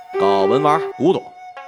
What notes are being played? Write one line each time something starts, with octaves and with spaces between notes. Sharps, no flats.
G4
G4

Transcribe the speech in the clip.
搞文玩古董。